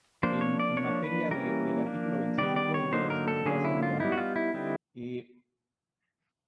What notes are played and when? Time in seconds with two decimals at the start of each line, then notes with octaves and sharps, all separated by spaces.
0.23 F3 A#3 D4 C5
0.41 C#5
0.60 D5
0.77 F3 A#3 D4 C#5
1.04 B4
1.31 E3 G3 A#3 C#4 A#4
1.85 F3 A#3 D4
2.38 D#3 G3 B3 D5
2.56 D5
2.74 C#5
2.92 D3 F#3 A#3 D#4 C5
3.10 A#4
3.28 A4
3.46 D3 F#3 A#3 C#4 G#4
3.65 E4
3.83 F4
4.00 G3 B3 D#4 E4
4.12 F#4
4.18 F4
4.36 E4
4.54 D3 G3 C4 D#4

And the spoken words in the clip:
en, materia del artículo 26 de Código de Responsabilidad Solidaria, eh,